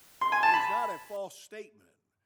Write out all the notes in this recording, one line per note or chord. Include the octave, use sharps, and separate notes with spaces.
C6
G#5
A5
B5